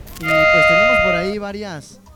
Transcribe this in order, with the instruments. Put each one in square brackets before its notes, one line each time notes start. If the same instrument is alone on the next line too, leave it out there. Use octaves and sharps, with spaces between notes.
[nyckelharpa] D#5 F5